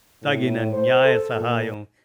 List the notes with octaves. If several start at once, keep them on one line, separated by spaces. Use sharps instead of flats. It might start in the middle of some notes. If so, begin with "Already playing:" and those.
A2
C5
A4
A#2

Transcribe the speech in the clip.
తగిన న్యాయ సహాయం